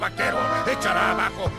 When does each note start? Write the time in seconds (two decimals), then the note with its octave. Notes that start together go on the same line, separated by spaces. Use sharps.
0.18 C4 F5
0.33 C4 D#5
0.49 E4
0.65 C#4
0.81 F4
0.96 A3